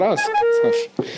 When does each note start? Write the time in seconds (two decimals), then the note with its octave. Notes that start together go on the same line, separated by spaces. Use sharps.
0.17 G#5
0.25 A4
0.33 G#5
0.41 A#4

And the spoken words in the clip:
راسك صافي